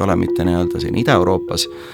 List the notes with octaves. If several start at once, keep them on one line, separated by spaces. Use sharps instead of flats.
F4
F4
F4
F4
F4
F4
F4
F4
B4
G#4